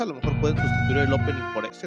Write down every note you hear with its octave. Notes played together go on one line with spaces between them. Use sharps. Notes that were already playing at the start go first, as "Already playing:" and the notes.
F#1 A#2 F3
F#5
F4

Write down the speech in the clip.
a lo mejor pueden sustituir el opening por ese,